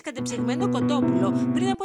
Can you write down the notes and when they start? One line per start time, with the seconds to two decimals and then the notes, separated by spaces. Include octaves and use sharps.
0.18 B2
0.38 B2
0.60 B2
0.81 B2
1.02 A2 C3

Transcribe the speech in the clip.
κατεψυγμένο κοτόπουλο, πριν από